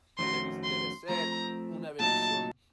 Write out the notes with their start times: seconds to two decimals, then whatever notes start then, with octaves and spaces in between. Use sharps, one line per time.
0.18 F2 D#3 A3 C#4 F#4 C6
0.64 C6
1.09 F3 A3 C4 A#5
2.00 A#2 F#3 A3 D#4 A5